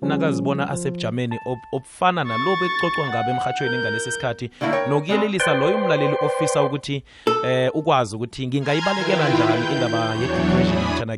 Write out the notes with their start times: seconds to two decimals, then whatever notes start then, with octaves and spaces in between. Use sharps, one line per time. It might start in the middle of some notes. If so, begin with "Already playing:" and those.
0.02 C#3 F3 G3 C#4
0.72 F3
1.31 A5
2.27 C#6 A6
3.10 F#5
3.60 A#4 G6
4.61 D3 A3 A#3 E4 A#4
4.73 A#4 C#5 G5
5.09 G3 G#3 C4
5.40 B4 C5 D5 G5 C6
7.27 A4
8.59 G#5 A#5 C6 F6 G#6
8.94 D#3 E4 F4 B4 G5
9.46 G6
10.11 E2 E3 F#3 D4 C#5
10.63 E2 D4 G#5 B5 D#6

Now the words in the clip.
nakazibona asebujameni ob- obufana nalobo ekucocwa ngabe emhathweni ngalesi sikhathi nokuyelelisa loyo umlaleli ofisa ukuthi eh ukwazi ukuthi ngingayibalekela njani indaba ye depression namtjana